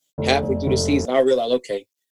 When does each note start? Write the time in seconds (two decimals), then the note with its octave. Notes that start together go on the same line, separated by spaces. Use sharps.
0.18 F1
0.43 F1
0.67 F1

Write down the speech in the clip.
halfway through the season, I realized, okay,